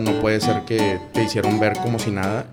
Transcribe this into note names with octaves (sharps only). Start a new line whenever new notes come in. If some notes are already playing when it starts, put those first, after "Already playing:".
A2 D4
E3 B3
A2 D4
E3 D4
F#4
A2 E4
F#3
E3
G#3
A2 G#3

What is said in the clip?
No puede ser que te hicieron ver como si nada